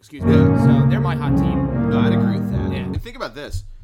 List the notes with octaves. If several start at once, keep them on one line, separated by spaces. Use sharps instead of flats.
G#1 F#2 B2 D#3 A#3 C#4
D2 C#3 A#3
C2 F2 C#3 E3 C4 C#4
A2 C3 D#3 G3 A#3
C#2 F#2